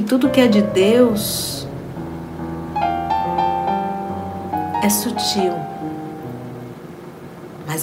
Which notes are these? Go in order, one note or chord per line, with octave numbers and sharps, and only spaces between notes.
B1 C5 D5
C#5 D#5
A2
D5 E5
F1
C#3
E2
E2
G#5
E2 F5 G5
G5 A5
F3
G5 A5
G3 G5 A5
F#2
D#3 F#5 G#5
G#5 A#5
G#3
F#5 G#5
G#3 F5 G5
D#3
B2